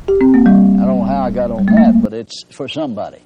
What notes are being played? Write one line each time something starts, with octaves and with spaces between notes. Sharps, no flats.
G4
C4
A#3
G3
G3
A3
A#3